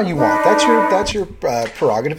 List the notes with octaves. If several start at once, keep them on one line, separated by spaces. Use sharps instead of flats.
D4 D#4 B4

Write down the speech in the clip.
you want. That's your that's your uh, prerogative.